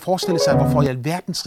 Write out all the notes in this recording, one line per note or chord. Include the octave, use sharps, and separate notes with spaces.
G#4
B4
C#5
D#2 C#3 B3 D#5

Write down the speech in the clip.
forestille sig, hvorfor i alverdens